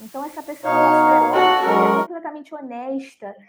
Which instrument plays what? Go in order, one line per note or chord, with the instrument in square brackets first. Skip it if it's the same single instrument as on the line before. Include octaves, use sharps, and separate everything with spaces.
[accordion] B2 D#4 F5 [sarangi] C#5
[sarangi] F#4 [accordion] A4
[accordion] F#3 G#3 C#4 [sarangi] A#4